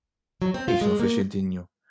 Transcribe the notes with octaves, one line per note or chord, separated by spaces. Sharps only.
F#3
C4
F4
G#3
A#3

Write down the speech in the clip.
É isto, não fez sentido nenhum.